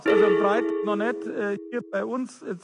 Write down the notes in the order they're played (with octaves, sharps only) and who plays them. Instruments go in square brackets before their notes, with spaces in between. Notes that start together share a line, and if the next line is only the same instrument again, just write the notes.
[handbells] E4 G#4 A4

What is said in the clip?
es also am Freitag noch nicht äh, hier bei uns